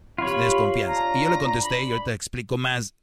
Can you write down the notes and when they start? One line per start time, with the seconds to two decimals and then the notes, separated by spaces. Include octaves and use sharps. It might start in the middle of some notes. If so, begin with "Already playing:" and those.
0.18 C3 F4 C#5 B5
0.86 D4 A#5
1.62 C5 B5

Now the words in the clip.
desconfianza. Y yo le contesté, y ahorita explico más.